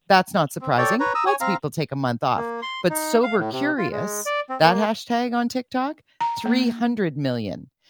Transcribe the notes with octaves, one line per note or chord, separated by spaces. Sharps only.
C4
A4 C#5 D5 G5
B4 C#5 A#5
A#5 D#6 E6
C#5 G#5
C4 F5 A#5
A#3
C6
D#4
F5
A2
C3
F4
G#3
D5
C4
A#3
A#5
A#3